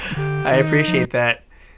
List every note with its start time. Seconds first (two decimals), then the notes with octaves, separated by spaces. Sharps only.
0.16 D3 G4
0.52 D#3 D#4
0.88 F3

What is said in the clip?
I appreciate that.